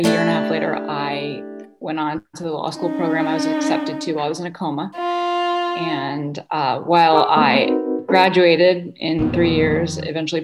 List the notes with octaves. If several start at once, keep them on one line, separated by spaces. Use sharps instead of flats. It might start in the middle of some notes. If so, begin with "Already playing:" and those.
A3 D4 E4 G4
C#4 D#4
F4
G#4 F#5 D6 E6
A3 B3 C4
C4 D#4 F#4 A#4 B4
C#4 F4 A4 B4
A#1 F2 A#2 D#3 B3